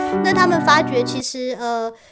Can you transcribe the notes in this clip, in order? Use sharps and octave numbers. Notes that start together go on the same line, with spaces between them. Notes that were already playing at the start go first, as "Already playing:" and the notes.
Already playing: D4 F#4
G3
B2
B2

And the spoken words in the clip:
那他们发觉其实呃